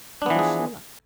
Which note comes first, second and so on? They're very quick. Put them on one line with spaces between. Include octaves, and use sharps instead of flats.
D4 B3 E3 F3 G#4